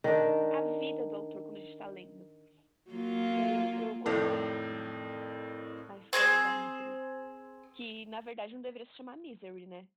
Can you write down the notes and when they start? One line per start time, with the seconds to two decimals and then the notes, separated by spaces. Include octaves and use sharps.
0.04 D#3 D4
2.91 F#3 A#3 F4
4.06 F2 A2 D#3 E4 A4 D5
6.13 C4 G#4 B4 C5